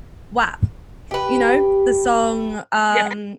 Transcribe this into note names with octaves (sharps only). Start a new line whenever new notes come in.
G4 B4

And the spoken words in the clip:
WAP. You know the song um, yeah.